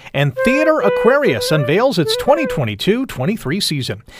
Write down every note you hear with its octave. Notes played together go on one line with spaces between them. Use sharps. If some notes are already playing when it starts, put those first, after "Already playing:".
C5
B4
B4
B4
C5
D5
A4
B4
D5
C5
B4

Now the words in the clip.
And Theatre Aquarius unveils its 2022 23 season.